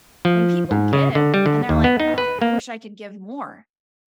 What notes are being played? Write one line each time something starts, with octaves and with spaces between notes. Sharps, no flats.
F3
G#2
C#3
D3
G3
D3
D#2
B3
D#4
B4
A#3